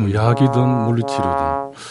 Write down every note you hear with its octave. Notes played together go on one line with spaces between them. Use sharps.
C#3
C#3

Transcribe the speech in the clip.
뭐 약이든 물리치료든.